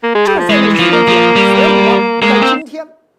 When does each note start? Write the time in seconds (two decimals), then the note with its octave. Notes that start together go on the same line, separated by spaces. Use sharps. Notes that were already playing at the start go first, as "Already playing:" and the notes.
0.03 A#3
0.15 G#3
0.27 G3
0.39 F3
0.50 E3 G#3
0.79 F3
0.93 A#3
1.08 F3
1.36 G3
2.22 G#3 A#3
2.42 C4